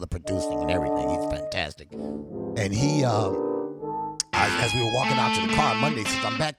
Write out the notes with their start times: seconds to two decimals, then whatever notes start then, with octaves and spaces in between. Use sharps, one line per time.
0.25 D3 D#5
1.91 A1 D2
2.28 E2 G#2 C3 F3
2.75 D#3 F#3 A3 B3 C#4 D4
3.08 A#2 D3 C#4 D#4 G4 B4
3.79 G#1 D#3 A4
4.34 F2
4.62 G#5
5.03 A3
5.50 A3
6.06 C4